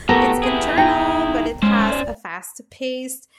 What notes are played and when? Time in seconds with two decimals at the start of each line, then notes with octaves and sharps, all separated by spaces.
0.09 A2 B3 F#4 G4 A4 A#4
0.43 E4 G#4
0.78 D#4 G5 A#5
1.63 G#3 C#4 C5
1.92 D5